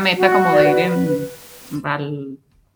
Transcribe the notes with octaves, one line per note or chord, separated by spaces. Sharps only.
F#4
D5
B4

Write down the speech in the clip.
meta como de ir en, al